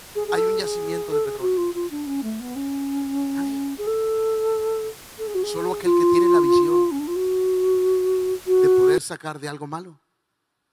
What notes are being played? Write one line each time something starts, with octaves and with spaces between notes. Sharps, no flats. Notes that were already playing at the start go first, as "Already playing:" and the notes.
G#4
G#4
A4
G#4
A4
G#4
F#4
F4
F4
D4
C#4
A3
B3
C#4
G#4
A4
A4
G#4
F#4
G#4
F4
C#4
D4
F4
F#4
F#4